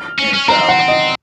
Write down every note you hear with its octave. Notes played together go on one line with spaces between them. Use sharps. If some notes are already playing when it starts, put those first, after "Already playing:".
Already playing: F6
C#4
C#4
C4 A#5
F#5
D#5